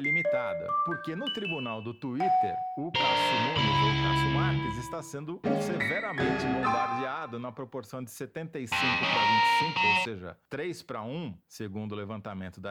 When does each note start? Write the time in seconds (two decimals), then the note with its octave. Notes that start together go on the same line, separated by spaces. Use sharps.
0.04 C7
0.25 D5
0.69 D6
0.91 G6
1.27 F#7
1.45 E7
2.20 F#5
2.96 D4 A#4 C5
3.57 C#2 E4 B5
5.44 D#3 G#3 A#3 C#4
5.80 A#6 B6 C#7
6.18 C2 C#3 F#4 G#6
6.63 G5 C6 D#6 E6 A6
8.72 F2
9.03 C#4 D#4
9.17 F2 A#4
9.77 F#3